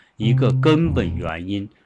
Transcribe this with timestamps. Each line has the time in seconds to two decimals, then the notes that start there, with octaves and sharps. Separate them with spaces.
0.22 C3
0.84 E1 F2 A#2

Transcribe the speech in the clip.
一个根本原因。